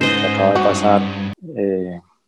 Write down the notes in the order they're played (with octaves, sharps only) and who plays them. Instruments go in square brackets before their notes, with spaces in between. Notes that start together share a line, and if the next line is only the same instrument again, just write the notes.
[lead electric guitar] G#2 [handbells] C#4 D#4 B4 [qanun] C5 D#5
[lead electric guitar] G2 [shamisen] F#4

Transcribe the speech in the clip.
que acaba de pasar, eh,